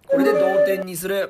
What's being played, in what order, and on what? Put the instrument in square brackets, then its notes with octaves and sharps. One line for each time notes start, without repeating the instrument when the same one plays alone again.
[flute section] C#5
C#4
G#4
D5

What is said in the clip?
これで同点にする。